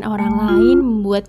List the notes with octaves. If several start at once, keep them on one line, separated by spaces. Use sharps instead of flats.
A3
F4